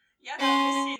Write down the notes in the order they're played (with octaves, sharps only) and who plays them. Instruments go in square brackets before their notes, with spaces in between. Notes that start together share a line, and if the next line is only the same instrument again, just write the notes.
[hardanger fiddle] C#4 C6